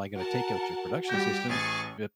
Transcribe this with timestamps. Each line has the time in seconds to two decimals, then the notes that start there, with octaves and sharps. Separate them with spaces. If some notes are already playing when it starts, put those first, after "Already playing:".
0.16 F#4 A#4 F#5 A5
1.09 G3 G4 G5 G6
1.49 A1 G#4 C#6 A6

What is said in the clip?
I going to take out your production system, but